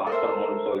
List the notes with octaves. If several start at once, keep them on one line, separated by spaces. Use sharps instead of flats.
A4 A#4 C5 E5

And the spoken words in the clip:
asam manusia